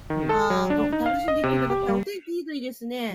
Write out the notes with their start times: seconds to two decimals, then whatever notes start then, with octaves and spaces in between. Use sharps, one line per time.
0.10 D#3
0.29 A4
0.50 F#3
0.70 D4
0.92 D#4
1.06 F5
1.28 D#5
1.43 C3
1.70 G4
1.88 G3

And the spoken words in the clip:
うん。ああ、楽しんできてください。お天気いいといいですね。